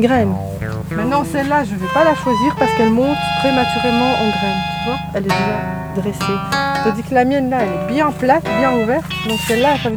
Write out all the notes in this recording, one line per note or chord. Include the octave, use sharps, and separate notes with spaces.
G2
A2
E3
C5
B5
A4
F5 G#5
C3 F#3 F#4
G3
C#4
F#4
G3 D4 F#4
E3 G3 B3 E5
F#4
A#5
G4
D#4
C3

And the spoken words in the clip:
graine. Maintenant celle-là, je ne vais pas la choisir parce qu'elle monte prématurément en graine, tu vois. Elle est déjà dressée. Tandis que la mienne là, elle est bien plate, bien ouverte. Donc celle-là, ça veut